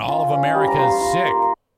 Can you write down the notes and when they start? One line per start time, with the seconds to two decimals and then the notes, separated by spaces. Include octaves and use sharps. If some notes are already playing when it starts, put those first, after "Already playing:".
Already playing: C#4
0.08 F4
0.31 C#4
0.54 G3
0.67 A#5
0.78 F4 C6
1.01 F4
1.25 A#3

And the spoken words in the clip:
All of America is sick.